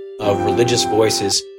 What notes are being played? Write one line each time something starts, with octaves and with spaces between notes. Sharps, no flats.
G2 F3 C4 G5
G5
G5
G5
G5
G5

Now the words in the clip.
of religious voices